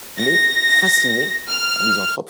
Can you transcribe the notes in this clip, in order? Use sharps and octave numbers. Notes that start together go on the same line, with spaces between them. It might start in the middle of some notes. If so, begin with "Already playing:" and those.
A#6
F6